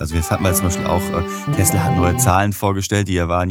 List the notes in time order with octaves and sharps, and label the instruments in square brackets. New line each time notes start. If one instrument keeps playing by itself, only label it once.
[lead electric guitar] A4
G4
F#4
E4
[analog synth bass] G3 [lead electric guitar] D4
[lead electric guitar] D4
E4
D4
[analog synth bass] D3
[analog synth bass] E3 [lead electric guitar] C4
[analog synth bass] E3
C3
C3
B2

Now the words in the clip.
Also jetzt hatten wir zum Beispiel auch, äh, Tesla hat neue Zahlen vorgestellt, die waren